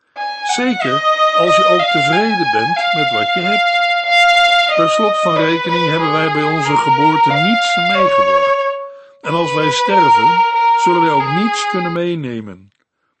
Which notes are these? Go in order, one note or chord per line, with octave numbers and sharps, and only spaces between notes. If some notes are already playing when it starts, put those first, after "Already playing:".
G#5
F#5
D#5
D#5
F5
G#5
F5
F5
F5
D#5
B4
B4
G#4
A#4
F5
C#5
B4
A#4
A#4
G#4